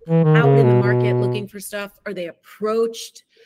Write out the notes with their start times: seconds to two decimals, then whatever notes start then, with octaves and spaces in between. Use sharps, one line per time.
0.09 E3
0.24 D#3
0.43 C#3
0.64 B2
0.83 B2